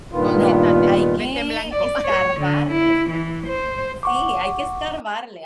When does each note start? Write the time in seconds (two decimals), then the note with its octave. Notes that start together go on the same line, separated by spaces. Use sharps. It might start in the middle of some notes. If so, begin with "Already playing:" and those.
0.12 G2 A#2 D#3 B3 F4
1.72 D5
2.06 C#5
2.41 D3
2.72 E4
3.10 E3
3.47 C5
4.03 F#5 C#6 D6